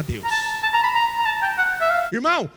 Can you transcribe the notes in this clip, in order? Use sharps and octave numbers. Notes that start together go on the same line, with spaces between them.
A#5
A5
A5
A#5
B5
A#5
A#5
A5
G5
F#5
E5
F5